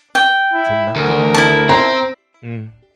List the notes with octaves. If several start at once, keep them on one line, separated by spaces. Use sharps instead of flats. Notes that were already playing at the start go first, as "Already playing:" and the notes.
G5
E4
D2 A#4
E4 A5
C4 C5 A#5